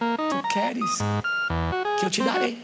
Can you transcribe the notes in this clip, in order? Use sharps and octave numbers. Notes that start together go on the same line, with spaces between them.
A#3
D#4
C#4
A#5
D#6
G#2
F6
E2
F#4
G#4
C4
F#4